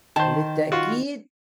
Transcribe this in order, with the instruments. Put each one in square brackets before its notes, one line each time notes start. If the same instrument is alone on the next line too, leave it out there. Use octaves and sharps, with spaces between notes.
[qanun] D#3 [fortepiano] C5 A5
[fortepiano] F4 F#4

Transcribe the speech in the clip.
وللتأكيد